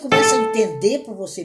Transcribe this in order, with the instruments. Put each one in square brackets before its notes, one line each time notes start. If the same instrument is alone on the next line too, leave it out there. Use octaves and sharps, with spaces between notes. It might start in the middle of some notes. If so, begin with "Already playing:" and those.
[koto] A4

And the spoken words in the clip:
começa a entender por você